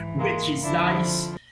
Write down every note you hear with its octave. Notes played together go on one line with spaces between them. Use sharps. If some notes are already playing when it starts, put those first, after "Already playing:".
Already playing: G#2 E3
G#3 A#3
F2 D3 F3 D4 E4